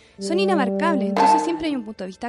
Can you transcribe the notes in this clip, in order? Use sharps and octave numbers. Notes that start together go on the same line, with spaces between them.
G3
D#3 F4 A5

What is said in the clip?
son inabarcables, entonces siempre hay un punto de vista.